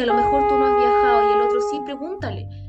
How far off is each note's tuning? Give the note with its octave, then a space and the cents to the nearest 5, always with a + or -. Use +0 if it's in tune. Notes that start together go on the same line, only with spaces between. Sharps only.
G#4 -5